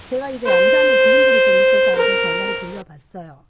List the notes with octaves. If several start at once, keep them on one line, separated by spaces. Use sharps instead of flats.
C5
A#4